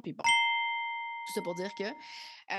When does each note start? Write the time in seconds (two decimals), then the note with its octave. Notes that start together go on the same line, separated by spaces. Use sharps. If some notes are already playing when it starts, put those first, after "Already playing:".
0.24 A#5 C7 G7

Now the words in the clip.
Puis bon, tout ça pour dire que